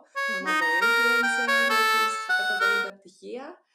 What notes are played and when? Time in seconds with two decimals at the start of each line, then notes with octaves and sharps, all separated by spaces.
0.16 C#5
0.46 D#4
0.61 A#5
0.82 A#4
1.23 G5
1.48 C#5
1.70 A4
2.29 F#5
2.60 A#4